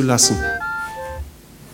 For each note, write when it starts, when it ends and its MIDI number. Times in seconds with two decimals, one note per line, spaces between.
0.22 0.51 67
0.41 0.57 70
0.41 0.57 77
0.41 0.57 91
0.61 1.18 81
0.61 0.84 89
0.98 1.15 72